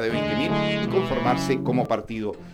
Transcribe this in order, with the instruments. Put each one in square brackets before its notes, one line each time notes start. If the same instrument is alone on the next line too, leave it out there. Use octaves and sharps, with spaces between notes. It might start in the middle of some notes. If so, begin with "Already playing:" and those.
[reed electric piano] E2 D3 A3 D4 [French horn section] G#3
[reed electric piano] D2 D3 F#3 A3 E4 [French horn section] G#3
[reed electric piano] C#2 B2 G#3 [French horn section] E3
[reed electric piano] C#3 F#3 C#4 E4
C#3 E3 G#3